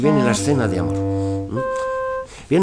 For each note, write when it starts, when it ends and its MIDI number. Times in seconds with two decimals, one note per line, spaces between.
0.04 0.36 56
0.37 1.49 43
1.56 2.21 72